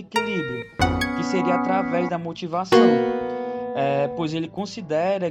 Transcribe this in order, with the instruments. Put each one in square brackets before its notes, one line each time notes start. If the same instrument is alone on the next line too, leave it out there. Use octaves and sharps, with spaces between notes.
[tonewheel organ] A#4 [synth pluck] A#5
[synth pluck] G#1 F2 F#5 [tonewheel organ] B3 C#4
[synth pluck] G#6 C#7
[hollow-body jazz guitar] A#3 B3 F#4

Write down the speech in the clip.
equilíbrio, que seria através da motivação, é, pois ele considera